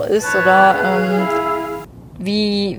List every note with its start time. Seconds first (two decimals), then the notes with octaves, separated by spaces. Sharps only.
0.21 B4 C#5 A5
0.71 G#4 F5
1.16 E4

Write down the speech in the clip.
ist oder ähm, wie,